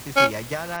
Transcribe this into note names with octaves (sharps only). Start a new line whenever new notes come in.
C#4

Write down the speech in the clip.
sí, sí, allá la